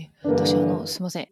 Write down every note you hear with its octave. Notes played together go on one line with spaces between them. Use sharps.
G2 D3 E3 A#3 D4